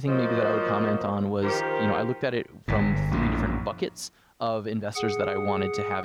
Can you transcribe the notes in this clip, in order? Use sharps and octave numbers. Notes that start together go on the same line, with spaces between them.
F3 F#3 A#3 C5 D#5
D#3 F3 G4 A#4 C5
G1 G#2
A#1 F#2 A2
G#4 F#5